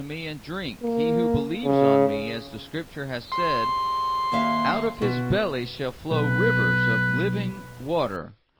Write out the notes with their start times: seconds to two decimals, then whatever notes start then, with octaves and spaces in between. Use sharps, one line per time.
0.83 A#3
1.64 C#3
3.32 C6
4.32 D#2 E5 F5
5.01 B2 F#4
6.11 B1 B4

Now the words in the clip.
me and drink. He who believes on me, as the Scripture has said, out of his belly shall flow rivers of living water.